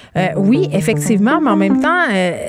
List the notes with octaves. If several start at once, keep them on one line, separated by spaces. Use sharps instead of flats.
D#3
D3
D3
D#3
D3
F#3
D#4
D#4
C4